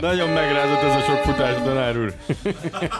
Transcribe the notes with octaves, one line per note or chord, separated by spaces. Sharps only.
D4 G#4 D5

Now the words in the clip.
Nagyon megrázott ez a sok futás, tanár úr.